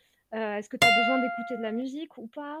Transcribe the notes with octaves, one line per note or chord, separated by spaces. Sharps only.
F5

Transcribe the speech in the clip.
Est-ce que tu as besoin d'écouter de la musique ou pas?